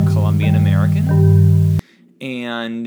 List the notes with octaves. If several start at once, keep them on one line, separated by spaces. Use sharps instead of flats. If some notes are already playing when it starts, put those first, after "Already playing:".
Already playing: G2 D#3 G3
G2 D#3 G3
G2 D#3 G3